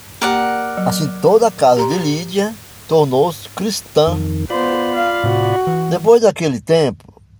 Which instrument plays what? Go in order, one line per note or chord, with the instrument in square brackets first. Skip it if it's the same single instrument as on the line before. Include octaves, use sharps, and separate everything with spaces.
[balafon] A#3 G4 G5 [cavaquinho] A#4 D5 F#5
[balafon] F#3
G4 A#5 C6
[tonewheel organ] F2 D#3
[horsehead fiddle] B3 C5 [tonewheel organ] F4 D5 B5
[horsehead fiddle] F5
[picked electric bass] A2 C3 [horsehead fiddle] F#4
[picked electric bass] E3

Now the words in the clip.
Assim, toda a casa de Lídia tornou-se cristã Depois daquele tempo,